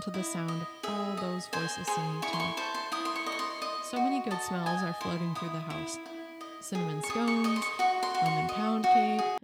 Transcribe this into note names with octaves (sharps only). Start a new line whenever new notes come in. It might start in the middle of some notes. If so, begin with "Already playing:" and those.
Already playing: D#5
E4
D#5
G#4 E5
D#5
C5 G#5
G#4 C6
E4 C#6
C6
C#6
C5 A5
C6
E4 D#6
C6
C#6
D#5
C#6
C6
D#5
F#4
D#5 A5
D#5 G#5
E4 C6
E4 D#6
E4
E4
D#5
G#4
C#6
G#4 D#6
C#6
D#5 C#6
C6
C#6
F#4 C#6
C6
F#4
C#6
D#5
F#4
G#4